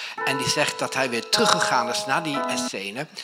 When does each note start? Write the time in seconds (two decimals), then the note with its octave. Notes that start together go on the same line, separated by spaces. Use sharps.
0.17 A4 B4
1.33 G#3
2.34 B3 E5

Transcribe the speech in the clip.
En die zegt dat hij weer teruggegaan is naar die Essene.